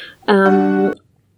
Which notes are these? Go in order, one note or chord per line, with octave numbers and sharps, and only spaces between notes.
D4 F#4 F#5